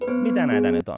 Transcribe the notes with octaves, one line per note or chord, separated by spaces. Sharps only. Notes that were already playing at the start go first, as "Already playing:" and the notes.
B4
B3 C5
B3
G#4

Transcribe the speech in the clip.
mitä näitä nyt on?